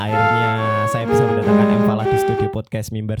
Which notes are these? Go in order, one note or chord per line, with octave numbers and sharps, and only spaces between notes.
A4 F5
C#5
A#3 G#4
G3 G#3
G4